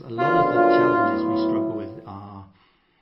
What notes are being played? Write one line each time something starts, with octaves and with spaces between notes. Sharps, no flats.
F#2 D3 G3 B3 D4 F4
F4
A2 F#3 B3 E4